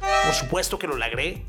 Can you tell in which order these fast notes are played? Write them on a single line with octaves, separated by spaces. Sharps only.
G4 D#5 E5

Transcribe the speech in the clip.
Por supuesto que lo logré.